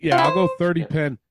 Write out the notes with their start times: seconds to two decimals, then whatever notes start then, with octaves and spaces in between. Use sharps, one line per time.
0.12 F4
0.18 E4
0.24 C5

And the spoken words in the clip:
Yeah, I'll go 30 pin.